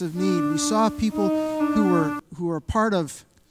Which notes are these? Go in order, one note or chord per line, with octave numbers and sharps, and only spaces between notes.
D4
D#4
D4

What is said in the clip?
of need. We saw people who were, who were part of